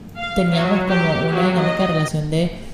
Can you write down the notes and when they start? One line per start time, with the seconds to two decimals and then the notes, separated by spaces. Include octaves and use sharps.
0.18 F5
0.52 F#3
0.90 G4
1.31 F#3
1.61 D#5